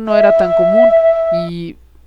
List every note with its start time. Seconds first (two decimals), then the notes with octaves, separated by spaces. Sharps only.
0.07 E5